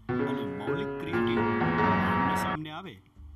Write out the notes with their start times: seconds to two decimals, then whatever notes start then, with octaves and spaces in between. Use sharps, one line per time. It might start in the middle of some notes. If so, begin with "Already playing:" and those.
0.09 B2
0.19 C#3
0.67 C#3
1.13 A#2
1.37 G#2
1.60 E2
1.78 G#2
1.84 F#2